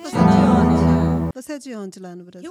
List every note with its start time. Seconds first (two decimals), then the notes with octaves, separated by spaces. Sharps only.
0.15 E2 A2 F3 G3 A3 B3
0.52 E2